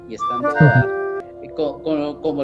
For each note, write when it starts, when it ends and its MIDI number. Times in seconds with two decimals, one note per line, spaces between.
0.19 0.42 86
0.42 0.53 62
0.42 0.53 74
0.54 0.80 77
0.54 0.80 82
0.54 0.80 90
0.54 0.80 91
0.80 1.18 67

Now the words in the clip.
y estando como